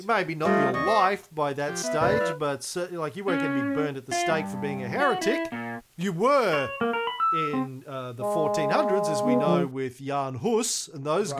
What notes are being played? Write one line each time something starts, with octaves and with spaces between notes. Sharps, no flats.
G3 A3 F4 D#5
E2 D#5 C#6
C5
F3 G4
B3 E5
D2 A2 C3 B4 D5
E4 F5
C#4
F4
G2
F#4
E4
A#2
C#5
A#3
A#4
B5
E6
C4
G#3
B3
F3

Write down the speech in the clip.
maybe not your life by that stage, but certainly, like you weren't going to be burned at the stake for being a heretic. You were in uh, the 1400s, as we know, with Jan Hus and those Right.